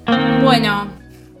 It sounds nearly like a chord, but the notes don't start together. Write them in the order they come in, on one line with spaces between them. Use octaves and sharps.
A#3 C4 D#3